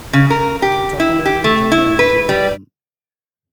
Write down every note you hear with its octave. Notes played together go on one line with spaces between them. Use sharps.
C#3
A#4
G4
E4
G4
A3
E4
B4
G3